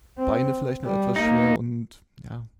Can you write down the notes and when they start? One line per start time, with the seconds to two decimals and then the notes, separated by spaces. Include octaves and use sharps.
0.17 C4
0.83 G3
1.16 A#3 D#4